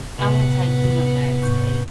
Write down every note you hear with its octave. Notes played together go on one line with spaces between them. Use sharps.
A2 C3 B3
G#2 C#6 G6